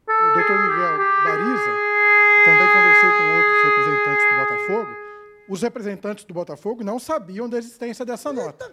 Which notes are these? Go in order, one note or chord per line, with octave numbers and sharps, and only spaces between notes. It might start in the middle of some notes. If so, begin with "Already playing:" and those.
A4
G#4
G4
G4
G#4